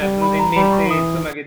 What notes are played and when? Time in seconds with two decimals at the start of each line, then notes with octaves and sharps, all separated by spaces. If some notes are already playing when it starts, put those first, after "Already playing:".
Already playing: G3
0.21 B5
0.39 A#5
0.56 G3 B5
0.73 C#6
0.90 E3 D#6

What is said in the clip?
è venuto in mente insomma che